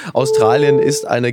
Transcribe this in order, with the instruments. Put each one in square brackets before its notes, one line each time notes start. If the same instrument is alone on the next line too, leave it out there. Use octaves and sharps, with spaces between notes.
[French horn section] A4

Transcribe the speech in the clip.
Australien ist eine